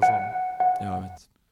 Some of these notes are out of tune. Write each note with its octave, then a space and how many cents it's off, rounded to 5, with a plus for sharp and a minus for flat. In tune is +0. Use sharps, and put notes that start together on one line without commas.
F#5 -5
F#5 -15